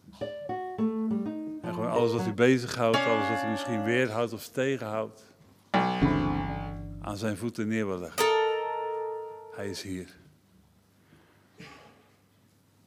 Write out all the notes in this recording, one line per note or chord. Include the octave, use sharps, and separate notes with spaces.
D5
F#4
A3
G3
D#4
F3
A#4
F#3
C#4 D4 F5
B1
G1 D2 C#3 E3 C4 B5
D4
A4 A#4 D#5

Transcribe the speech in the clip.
En gewoon alles wat u bezighoudt, alles wat u misschien weerhoudt of tegenhoudt, aan zijn voeten neer wil leggen. Hij is hier.